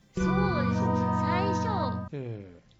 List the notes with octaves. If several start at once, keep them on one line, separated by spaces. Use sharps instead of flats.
C#2 F3 F#3 B4 D6
F#2 A#2
B3 D#4